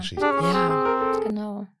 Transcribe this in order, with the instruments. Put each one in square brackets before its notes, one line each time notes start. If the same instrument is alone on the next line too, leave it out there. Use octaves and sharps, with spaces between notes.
[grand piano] G4
[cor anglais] D4 [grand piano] G#4
[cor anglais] C#4
[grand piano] G#4
[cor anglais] C#4
[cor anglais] C4 [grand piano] G#4
[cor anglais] C4 [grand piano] G#4
[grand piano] A#4
A4
G#4